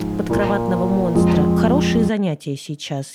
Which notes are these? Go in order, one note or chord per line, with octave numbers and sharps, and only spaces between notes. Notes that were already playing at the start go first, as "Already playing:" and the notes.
Already playing: G#2 F3 G#3 D#4
A#2 A#3 F4
F2 F3 G#3 F4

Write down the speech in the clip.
подкроватного монстра. Хорошие занятия сейчас.